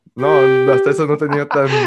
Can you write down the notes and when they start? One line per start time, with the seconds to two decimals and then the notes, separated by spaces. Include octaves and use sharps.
0.22 G4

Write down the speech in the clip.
No, hasta eso no tenía tan,